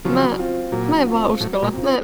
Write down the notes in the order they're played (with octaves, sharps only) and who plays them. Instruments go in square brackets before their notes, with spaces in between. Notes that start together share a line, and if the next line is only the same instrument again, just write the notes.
[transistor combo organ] C#3 F3 [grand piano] F#3
[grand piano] C4 F4
[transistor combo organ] A#2 [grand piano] F#3
[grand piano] C4 F4
[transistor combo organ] A2 [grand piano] F#3
[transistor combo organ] A#2
[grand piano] C4 F4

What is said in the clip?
mä Mä en vaan uskalla. Mä,